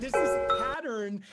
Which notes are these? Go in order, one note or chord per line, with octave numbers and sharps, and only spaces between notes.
F#4 A#4 C#5 G#5
E6